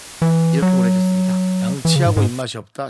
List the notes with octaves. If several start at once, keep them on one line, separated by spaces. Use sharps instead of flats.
E3
F#3
E3
C#3
G#2
G#2